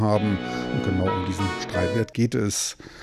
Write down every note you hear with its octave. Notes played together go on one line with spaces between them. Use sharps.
B1 C#3 F#3 B3 C#4 F#5
C3 A3 D#4 F4 A#4 D5
F#4 A4 A#5
B1 B4 D#5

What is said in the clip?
haben. Und genau um diesen Streitwert geht es,